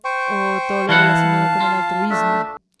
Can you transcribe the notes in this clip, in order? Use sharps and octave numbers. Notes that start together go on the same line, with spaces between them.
C5 G5 C#6
E3 E4 F5 F#5 A5
F4
A3 D4 E5